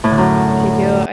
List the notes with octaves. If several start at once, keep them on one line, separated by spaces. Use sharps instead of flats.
A2
D3
F#2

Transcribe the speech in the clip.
Que yo a